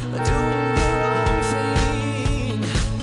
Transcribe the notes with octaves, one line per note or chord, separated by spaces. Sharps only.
A4 A#4 G5